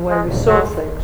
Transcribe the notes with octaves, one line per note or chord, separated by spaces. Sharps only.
G#3
F#3